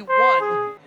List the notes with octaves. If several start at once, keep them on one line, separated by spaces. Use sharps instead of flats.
C5
G#4